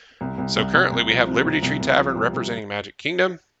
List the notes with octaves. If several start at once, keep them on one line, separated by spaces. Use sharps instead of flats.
C2
C2
C2
C2
C2
F3
C3
C2
C2
C2
F3
C2
C2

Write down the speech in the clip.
So currently we have Liberty Tree Tavern representing Magic Kingdom,